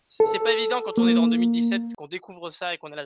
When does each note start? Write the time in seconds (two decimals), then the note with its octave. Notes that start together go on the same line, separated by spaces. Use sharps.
0.20 A4
0.97 A#3